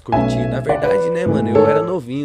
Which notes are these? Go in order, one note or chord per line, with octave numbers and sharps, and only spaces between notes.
B1 B2 A3 C#4 E5 G#5
D5 F#5
B4 D5
G#2 E3 A3
A4 C#5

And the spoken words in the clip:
curtir. Na verdade, né, mano, eu era novinho